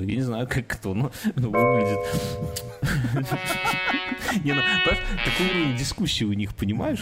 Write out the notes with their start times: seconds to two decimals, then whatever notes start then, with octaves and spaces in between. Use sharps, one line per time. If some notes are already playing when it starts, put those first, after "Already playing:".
1.53 G#4 B4 D5 F5 C6 C#7
3.24 F#3
4.49 F#4
5.18 A#2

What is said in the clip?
Я не знаю, как кто, но выглядит... Не, ну, понимаешь, какой уровень дискуссии у них, понимаешь?